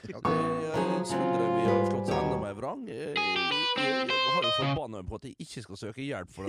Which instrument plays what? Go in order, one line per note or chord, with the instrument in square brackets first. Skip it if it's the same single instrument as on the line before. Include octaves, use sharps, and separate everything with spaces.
[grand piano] A1 C#6 [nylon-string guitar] B3
[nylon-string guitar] F3 F#3 G#4 [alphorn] C#4 [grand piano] A#5
[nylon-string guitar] C#3 F#3 C4 [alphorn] F4
[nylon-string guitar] G#2 B4 [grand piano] G3
[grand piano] D#1 A#5 [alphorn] B2 [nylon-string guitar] G4 C#5
[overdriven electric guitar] G#4
G4
B4
C4
C5
D#5
C#3